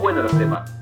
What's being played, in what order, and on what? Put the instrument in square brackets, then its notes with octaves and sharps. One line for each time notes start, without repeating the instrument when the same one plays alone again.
[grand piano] E4
[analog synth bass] D#3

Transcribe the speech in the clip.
buenos los temas.